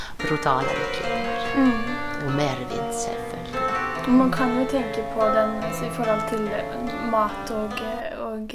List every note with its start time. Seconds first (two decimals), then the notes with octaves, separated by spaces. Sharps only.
0.19 D4 A#4
0.61 F#3 C5
0.68 B4
0.76 A#4
0.84 B4
1.03 A#3 C5
1.15 C5
1.24 C#5
1.44 B2 C#5
1.65 D5
1.87 D4
2.28 F#3
2.70 A#3
3.12 B2
3.53 C4 A4
3.68 F#4
3.75 G4
3.95 E3
4.37 A3 A4
4.78 C#3
5.20 C4
5.62 E3
6.03 A3 A4
6.46 C#3
6.87 D4
7.29 G3
7.70 B3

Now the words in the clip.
brutalere klimaer. Mm. Og mer vind, selvfølgelig. Man kan jo tenke på den altså, i forhold til eh, mat og, eh, og